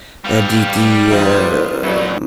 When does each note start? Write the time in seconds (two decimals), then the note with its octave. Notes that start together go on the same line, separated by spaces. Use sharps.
0.24 G3 F5
1.11 E2 D#4 F4
1.83 F#2 A#2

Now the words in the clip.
eh, die, die eh,